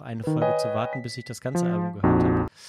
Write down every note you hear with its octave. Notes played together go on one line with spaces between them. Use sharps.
D#3 B4
B4 C#5 D#5 G5 G#5
B6
F3
A#1 F2 D#4 F#4